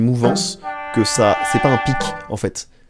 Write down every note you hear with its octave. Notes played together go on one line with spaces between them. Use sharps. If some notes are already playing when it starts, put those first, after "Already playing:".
C3 F3 G3
D4 G5
B4 A5